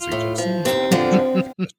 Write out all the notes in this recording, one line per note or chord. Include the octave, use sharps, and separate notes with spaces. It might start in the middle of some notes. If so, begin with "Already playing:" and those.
Already playing: F4
A2
F3
D#2 C4
D3 F3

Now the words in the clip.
suggest it. Like, I know you're about to suggest